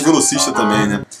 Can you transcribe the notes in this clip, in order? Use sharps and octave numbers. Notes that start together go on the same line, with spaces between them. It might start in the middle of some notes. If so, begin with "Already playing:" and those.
G5
C#4 D5 E5 F#5 C6
A3 G#4 A#5 C6 F6 F#6
D2 G2 C#3